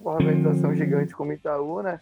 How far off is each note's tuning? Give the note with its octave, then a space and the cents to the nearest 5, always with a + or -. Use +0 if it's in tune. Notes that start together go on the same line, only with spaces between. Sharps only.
D3 +40 F3 +25 C4 +35